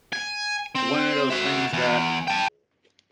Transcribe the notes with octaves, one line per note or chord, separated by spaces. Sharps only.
G#5
C4
F#4 E5
E2
G5 A5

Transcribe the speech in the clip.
one of those things that